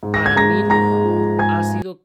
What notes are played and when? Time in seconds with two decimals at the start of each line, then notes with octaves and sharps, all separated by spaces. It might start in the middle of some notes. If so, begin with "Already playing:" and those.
0.03 G#2
0.14 A#6
0.26 G#6
0.36 G#3 A#5 A#6
0.70 G#2 A#5 A#6
1.04 F3
1.39 G#2 G#5 G#6